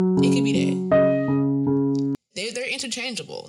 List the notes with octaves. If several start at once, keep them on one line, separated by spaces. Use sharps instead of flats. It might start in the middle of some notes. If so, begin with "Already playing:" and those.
Already playing: F#3
C#3
F#3
C#3 D#5
C#3
C#3